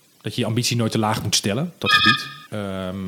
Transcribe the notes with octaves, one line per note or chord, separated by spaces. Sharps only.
D#6 G#6 A6